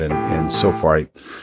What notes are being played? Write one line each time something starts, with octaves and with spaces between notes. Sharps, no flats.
A2 G4 G5
E3
A2 G4 G5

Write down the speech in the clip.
And, and so far, I,